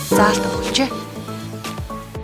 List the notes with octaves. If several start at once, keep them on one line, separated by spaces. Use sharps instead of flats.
G3 D#4 A#4 B4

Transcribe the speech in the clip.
заалт оруулжээ.